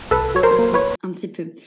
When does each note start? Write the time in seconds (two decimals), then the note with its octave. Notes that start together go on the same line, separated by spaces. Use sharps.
0.11 C2 A4 B4
0.35 F#3 C#5
0.43 A#4 C5
0.59 A#3
0.74 B4 C#5